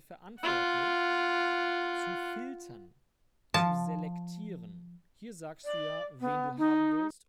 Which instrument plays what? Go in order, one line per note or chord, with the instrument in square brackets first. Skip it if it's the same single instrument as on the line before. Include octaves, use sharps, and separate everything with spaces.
[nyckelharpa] F4 F#5
[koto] F3 A5
[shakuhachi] D5
B3
D#4